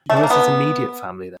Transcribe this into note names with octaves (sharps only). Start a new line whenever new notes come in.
A3
D4
A#3
B3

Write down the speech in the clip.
Whereas his immediate family, then.